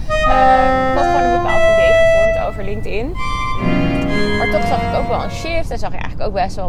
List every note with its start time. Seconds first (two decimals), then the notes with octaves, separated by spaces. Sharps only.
0.09 D#5
0.27 C4
0.95 F4
1.48 E5
3.17 C6 D6
3.58 B2 E3 F#3 G3 C#4 F4
4.09 G#2 C#3 C6 G#6
4.51 F#2 E3 A#3 F5
5.16 C#5